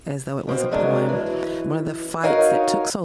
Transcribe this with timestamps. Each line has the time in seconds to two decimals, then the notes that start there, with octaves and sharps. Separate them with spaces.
0.47 B2 F3 C4
0.72 C#3 F#3 G#3 D4 A#4
1.06 F#2 E3
2.23 D#4 F#4 A#4 C#5 D#5 F5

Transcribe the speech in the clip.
as though it was a poem. One of the fights that took so